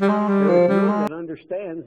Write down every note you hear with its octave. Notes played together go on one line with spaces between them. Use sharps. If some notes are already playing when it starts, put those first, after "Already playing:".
G3
G#3
G3
F3
G3
G#3